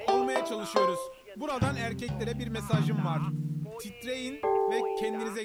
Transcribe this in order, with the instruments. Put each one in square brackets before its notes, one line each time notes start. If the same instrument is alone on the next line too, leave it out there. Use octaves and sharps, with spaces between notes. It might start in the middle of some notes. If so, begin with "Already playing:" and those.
[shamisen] G4
E4
C5
[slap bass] F2 C3 F#3 G3
C#2
D3 E3 A#3
[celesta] G4 A4 D5 G5 A5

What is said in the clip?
Olmaya çalışıyoruz. Buradan erkeklere bir mesajım var. Titreyin ve kendinize